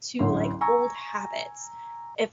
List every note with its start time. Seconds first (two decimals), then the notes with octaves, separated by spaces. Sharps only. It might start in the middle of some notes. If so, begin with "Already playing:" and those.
0.19 A1 D2 F#3 C6
0.61 G#5 A#5 C#6 E6